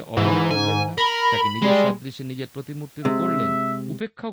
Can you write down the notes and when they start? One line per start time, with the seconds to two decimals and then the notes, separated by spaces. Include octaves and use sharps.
0.17 G#2 E3
0.51 G#5
0.98 A#4 B5
1.62 G3 G#3
3.05 C3 G#3 E5